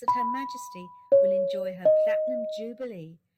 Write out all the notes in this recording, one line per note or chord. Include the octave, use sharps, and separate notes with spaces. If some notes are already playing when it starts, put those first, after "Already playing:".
B5
C#5
D#5